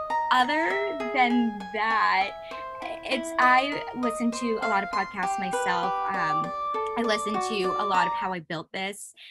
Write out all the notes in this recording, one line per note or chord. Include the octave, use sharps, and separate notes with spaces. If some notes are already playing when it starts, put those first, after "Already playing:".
Already playing: D#5
A#5
A#5
E5
G#4
G#5
G#5
G#5
E5
C5
E4
E4
D#5
A#4
D#5
C5
F5
C6
G4
B4
G4
D5
D5
A4
D5
F#4
D5
A#5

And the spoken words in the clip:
other than that, it's I listen to a lot of podcasts myself. Um, I listen to a lot of how I built this,